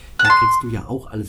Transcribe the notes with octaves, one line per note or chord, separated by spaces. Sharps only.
F#6
A5
C6